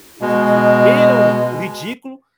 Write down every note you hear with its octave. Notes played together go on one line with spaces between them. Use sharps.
B2 G#3